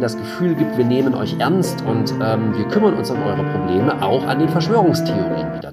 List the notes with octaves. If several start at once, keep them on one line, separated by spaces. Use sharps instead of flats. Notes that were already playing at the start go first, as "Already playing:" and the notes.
Already playing: A3 F4
F4
F4
A3
A3
C3
E3
C3
A#3
C3
C3
A#3
F4
A#3
G3
D3
D3
D3
A#3
G3
D3
E3
E3
E4
A#3
A#3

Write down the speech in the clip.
das Gefühl gibt, wir nehmen euch ernst und ähm, wir kümmern uns um eure Probleme, auch an den Verschwörungstheorien wieder